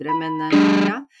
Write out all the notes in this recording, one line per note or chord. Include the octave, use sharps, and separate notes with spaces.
B5
G3 D4 G4 G#4